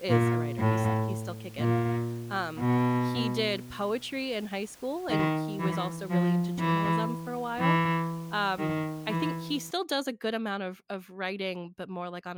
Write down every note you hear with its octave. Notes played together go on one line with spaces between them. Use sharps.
A#2
A2
A#2
B2
D#3
E3
F3
E3
E3
D#3
E3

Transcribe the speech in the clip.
Is a writer. He's he's still kicking. Um, he did poetry in high school, and he was also really into journalism for a while. Um, I think he still does a good amount of of writing, but more like on